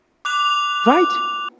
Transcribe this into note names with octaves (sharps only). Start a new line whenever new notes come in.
D6 F#6 F7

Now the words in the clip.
Right?